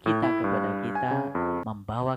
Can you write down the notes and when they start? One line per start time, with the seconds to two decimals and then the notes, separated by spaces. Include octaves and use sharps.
0.06 A2
0.23 E4
0.44 G2
0.95 G#5
1.11 C#3
1.35 F2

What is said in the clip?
kita kepada kita membawa